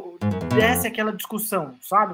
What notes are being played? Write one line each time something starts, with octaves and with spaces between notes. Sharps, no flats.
G#2
F#2
E2
B2
F2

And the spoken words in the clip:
desse aquela discussão, sabe?